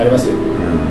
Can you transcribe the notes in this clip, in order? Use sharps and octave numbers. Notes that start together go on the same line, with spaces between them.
G#3 E4 G4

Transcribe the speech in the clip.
ありますよ。